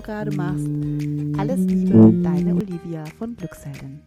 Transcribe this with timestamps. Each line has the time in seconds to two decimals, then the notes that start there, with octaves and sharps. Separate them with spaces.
0.22 D3
1.50 F#3
1.92 A2 F3